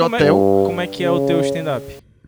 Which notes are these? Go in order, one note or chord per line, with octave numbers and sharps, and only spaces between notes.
G2
C#3